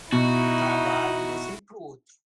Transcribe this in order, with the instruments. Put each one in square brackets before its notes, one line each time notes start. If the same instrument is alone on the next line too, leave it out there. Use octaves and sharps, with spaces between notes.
[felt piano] B2 [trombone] D#4 [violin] E4 [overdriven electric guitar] F#4